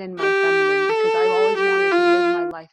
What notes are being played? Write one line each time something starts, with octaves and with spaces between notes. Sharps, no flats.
G4
A4
G4
F4